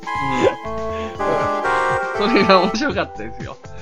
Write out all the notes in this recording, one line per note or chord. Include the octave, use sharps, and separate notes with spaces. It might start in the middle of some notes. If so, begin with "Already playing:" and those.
G#5 B5 C6
A3
G#3 D4 G4 G#4
F#4 G4 A#4 C5
G4 A4 E5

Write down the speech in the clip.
うん。それが面白かったですよ。